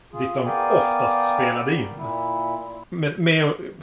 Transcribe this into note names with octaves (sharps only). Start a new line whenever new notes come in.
F4 G#4
B3 A#4 D5 F5 G5 G#5
A#2 E4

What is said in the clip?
Dit de oftast spelade in. Med, med